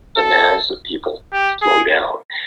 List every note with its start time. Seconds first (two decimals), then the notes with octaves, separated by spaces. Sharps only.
0.17 A4
1.33 G4
1.61 G#4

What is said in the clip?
demands that people slow down.